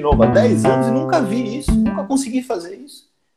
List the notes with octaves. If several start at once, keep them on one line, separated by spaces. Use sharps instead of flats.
A2
B2
A2
C3
A3
G3